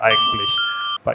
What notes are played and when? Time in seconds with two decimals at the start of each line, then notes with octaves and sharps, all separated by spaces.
0.10 D6 G7
0.34 D6
0.58 F6
0.81 F6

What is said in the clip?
eigentlich? Bei